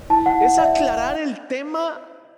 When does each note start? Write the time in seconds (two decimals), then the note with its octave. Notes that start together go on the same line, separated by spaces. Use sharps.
0.10 E4 A5
0.26 F#5
0.33 E4
0.42 F#5
0.58 D5 E5